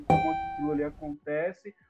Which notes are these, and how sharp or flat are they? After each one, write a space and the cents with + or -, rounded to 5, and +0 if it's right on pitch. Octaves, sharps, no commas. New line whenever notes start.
G5 -5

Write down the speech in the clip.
como aquilo ali acontece,